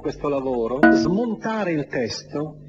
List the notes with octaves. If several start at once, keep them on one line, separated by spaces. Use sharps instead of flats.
A#3 E4 D#5 F#6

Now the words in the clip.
questo lavoro, smontare il testo,